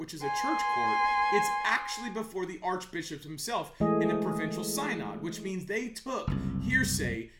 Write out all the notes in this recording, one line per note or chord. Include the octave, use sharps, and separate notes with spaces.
G#5 C6
E3 G#3 A3 G#4 D#5
F#1 C2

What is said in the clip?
which is a church court. It's actually before the archbishop himself in a provincial synod, which means they took hearsay